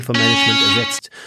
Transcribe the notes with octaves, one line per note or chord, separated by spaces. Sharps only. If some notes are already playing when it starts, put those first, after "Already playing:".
C#4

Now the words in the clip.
vom Management ersetzt.